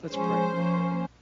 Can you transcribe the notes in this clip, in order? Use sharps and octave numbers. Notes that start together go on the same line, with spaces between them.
F3 G#3 C#4 C5
F3 A#3 C#4